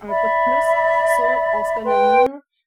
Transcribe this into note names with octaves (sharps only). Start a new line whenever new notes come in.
D5 E5 B5
B4 G5 C6